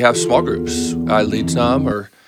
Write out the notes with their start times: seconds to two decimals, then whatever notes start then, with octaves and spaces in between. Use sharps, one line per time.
0.10 E3 F4 A4
0.29 E2
0.48 E2
0.67 E2
0.86 E2
1.06 E3
1.24 F2
1.44 E3
1.62 F2